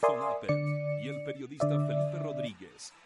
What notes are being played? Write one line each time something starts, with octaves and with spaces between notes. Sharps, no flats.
A#4 D5 E5 G#5 C6 D#6
D3 D5 C#7
D3 D5 E5